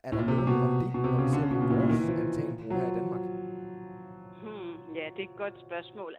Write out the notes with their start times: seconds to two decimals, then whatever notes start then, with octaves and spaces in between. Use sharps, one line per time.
0.12 A2
0.19 A#2
0.28 C3
0.38 C3
0.47 B2
0.94 B2
1.04 C3
1.19 C#3
1.33 D3
1.42 C#3
1.51 B2
1.61 A#2
1.70 A2
1.80 A#2
1.89 D#3
1.99 E3
2.08 F3
2.70 F#3
2.74 F3